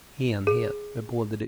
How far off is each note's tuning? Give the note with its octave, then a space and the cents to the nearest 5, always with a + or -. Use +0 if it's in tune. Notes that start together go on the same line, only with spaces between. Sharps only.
G#4 +0